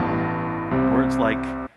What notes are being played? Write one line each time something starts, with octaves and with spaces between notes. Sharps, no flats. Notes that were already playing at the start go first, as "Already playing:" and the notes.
Already playing: A1 G2 E3 B3 F5 A5
C2 C3 G3 C4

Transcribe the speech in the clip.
Words like,